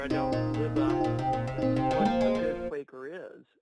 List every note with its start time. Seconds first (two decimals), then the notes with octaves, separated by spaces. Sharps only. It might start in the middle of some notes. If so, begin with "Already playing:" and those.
Already playing: C4
0.10 C3 D#4
0.32 A#2 D#4
0.54 A#2
0.76 A#2 D#4
0.88 C3 F4
1.01 D#4
1.04 A#2
1.19 C3 D#4
1.33 A#2
1.47 C3
1.58 D#4
1.62 A#2 C4
1.76 C3
1.91 D#3
2.00 G#3
2.05 F3 A#3
2.21 G#3
2.35 F3